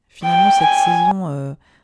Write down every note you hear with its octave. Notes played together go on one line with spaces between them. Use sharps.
G5
G#5